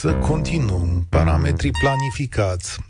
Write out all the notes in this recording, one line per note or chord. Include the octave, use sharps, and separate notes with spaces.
C2
E2
A#5